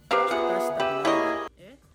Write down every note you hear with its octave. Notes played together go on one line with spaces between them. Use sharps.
C4 G4 A#4 B4 F5
B3 F4 G#4 E5 F#5
G4 B4 E6
A#3 E4 G#4 C#5 D#5 G#5